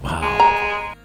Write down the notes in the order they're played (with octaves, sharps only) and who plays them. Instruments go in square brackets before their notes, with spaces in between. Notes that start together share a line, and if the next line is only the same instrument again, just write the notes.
[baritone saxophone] G#3
[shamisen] A#5